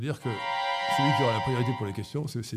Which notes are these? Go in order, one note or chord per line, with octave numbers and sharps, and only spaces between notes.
C#5 F5 G5 A#5 B5